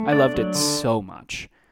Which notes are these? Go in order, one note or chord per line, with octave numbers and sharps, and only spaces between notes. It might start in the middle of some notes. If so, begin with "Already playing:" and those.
Already playing: A3
D4 D5
F#3
D3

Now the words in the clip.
I loved it so much.